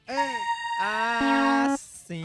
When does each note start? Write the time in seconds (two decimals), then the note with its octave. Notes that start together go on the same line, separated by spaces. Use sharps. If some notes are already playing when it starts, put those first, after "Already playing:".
0.17 A#5
1.21 C#4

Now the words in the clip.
É Ah, sim.